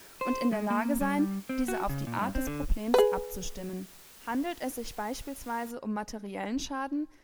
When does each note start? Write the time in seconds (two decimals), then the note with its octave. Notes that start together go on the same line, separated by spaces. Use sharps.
0.21 C5
0.52 G#3
0.70 A#3
1.01 G3
1.49 C4
1.68 F#4
1.89 C#3
2.07 A#2
2.21 G2
2.35 C4
2.47 D3
2.94 G#4 B4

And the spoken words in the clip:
und in der Lage sein, diese auf die Art des Problems abzustimmen. Handelt es sich beispielsweise um materiellen Schaden,